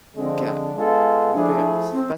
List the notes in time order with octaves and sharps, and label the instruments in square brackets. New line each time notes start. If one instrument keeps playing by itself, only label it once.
[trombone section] D3 F3 G#3 D4 [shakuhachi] C4
[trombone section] G#3 B3 F4 A4
[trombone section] F3 A3 E4 G#4 [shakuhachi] D4
[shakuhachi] C4